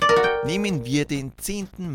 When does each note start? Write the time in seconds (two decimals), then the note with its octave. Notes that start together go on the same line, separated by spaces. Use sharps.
0.02 D5
0.09 A#4
0.16 F#4
0.24 G5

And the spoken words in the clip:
Nehmen wir den 10.